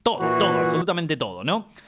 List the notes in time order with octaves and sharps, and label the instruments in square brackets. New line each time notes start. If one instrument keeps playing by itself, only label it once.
[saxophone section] A#2 E3 [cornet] F#4